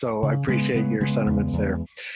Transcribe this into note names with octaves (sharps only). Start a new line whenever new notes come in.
C#3
C#3 G#3 B3
C#3 G#3 B3
C#3 G#3 B3
E2
E2